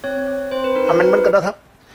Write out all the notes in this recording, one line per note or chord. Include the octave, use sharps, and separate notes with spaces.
C4 C#5
C4
C4 C5
B4
D#4 A#4
A#4
F#4 B4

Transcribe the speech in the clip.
amendment करना था